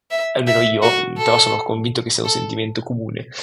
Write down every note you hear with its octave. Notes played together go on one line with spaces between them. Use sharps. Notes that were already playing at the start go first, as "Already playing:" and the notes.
E5
E5
F#4
A4
A4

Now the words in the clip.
almeno io, però sono convinto che sia un sentimento comune,